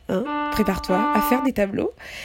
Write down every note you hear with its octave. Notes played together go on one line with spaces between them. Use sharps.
D4
D4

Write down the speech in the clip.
Hein. Prépare-toi à faire des tableaux.